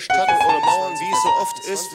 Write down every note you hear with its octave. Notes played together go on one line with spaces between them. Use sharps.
F#5
G#5
G#5
A5
A#5
A5
B5
A#5